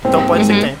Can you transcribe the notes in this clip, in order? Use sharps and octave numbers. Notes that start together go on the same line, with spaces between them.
G#2 G3 A#3 C4 D#4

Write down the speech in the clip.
Então pode ser que tenha.